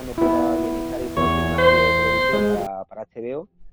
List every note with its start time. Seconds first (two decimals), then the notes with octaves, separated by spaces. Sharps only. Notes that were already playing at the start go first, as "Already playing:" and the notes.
0.18 B3 E4
1.17 E2 C#5
1.59 C5
2.33 G#3